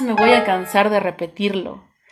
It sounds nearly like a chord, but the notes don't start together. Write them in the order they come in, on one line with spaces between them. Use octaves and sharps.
G#5 F5 A4 D#5